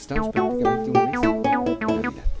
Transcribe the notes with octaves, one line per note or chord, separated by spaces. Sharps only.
A3
A3 F#4
B3
A3 G4
G4
B3
A3 E4
C#4
B3
E4
A3
E4
B3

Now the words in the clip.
Estamos prácticamente un mes de Navidad,